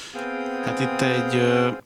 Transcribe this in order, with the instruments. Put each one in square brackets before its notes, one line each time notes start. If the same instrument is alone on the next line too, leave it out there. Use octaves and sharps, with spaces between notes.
[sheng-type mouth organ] B3 C4 G#4 F5 G5 D#6